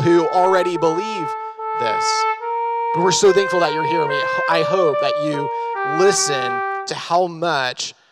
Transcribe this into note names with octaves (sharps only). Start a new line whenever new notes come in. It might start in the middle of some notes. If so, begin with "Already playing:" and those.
Already playing: A4
A4
A4
A#4
C5
A#4
C5
D5
D5
A#4
G4
G4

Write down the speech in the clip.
who already believe this. But we're so thankful that you're here. We, I hope that you listen to how much